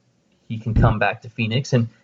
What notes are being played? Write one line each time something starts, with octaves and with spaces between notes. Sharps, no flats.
A#2